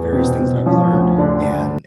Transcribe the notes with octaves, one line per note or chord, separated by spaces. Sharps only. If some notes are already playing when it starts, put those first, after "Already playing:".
Already playing: E2
B2 C4
B2
F3 C#4
D2
D3 D4
D2